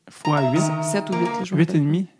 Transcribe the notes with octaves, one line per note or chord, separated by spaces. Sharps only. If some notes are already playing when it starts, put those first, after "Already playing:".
A#5
E5
D#3
A#3
A#3